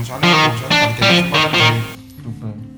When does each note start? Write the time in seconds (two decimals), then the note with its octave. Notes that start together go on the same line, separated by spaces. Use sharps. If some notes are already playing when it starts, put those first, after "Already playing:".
0.23 F3
0.33 D#3
0.71 D4
1.02 G3
1.09 F3
1.35 D#3
1.54 F3
1.60 D#3